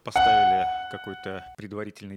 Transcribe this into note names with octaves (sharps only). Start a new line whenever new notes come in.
F#5